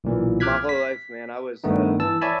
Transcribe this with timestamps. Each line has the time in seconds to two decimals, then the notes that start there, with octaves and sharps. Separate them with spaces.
0.04 B1 A#2 E3
0.40 D6 F6 F#6 G#6 B6
0.69 B6
1.64 G2 D#3 A3 B3 D#4
2.00 E3 A5 E6
2.21 C#5 D5 E5 G#5 A5 B5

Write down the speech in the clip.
my whole life, man. I was uh,